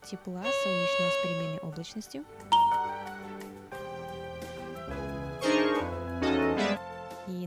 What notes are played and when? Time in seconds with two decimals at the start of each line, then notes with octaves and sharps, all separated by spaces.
0.43 C#5
2.52 A#5 G7
4.87 C#2
5.41 D4 D#4 G#4 A#4 C5 C#6
5.80 F2
6.21 E2 C#4 D#4 F#4 A4 D#5
6.55 G3 G#3 B3 G#4 D5 E5